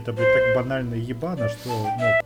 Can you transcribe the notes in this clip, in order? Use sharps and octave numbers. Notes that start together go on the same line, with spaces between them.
C5
D5
A5
G5
E5